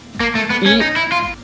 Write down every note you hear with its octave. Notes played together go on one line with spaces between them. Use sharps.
A#3
A3
B3
C#4
D#4
E4
F4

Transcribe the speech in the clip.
Y